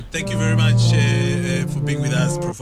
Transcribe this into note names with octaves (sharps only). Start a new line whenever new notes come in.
A#1 A#2 G3
F3
D3
D3
F3